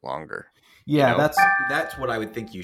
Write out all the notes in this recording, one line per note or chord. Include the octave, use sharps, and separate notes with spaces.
G5 D6 G6 A6 D7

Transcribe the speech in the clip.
longer? Yeah, you know? that's that's what I would think you